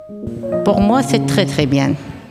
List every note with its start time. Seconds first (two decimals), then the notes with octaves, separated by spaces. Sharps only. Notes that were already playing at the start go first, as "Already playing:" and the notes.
Already playing: D#5
0.09 G#3
0.22 A#2
0.36 A#2
0.43 C#5
0.51 F3 D#5
0.66 A#2 D#5
0.73 F5
0.80 A#2
0.95 C#3
1.09 C#3
1.23 C#3
1.39 C#3